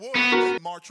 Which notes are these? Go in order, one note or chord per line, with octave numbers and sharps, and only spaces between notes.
B3
F#4 A#4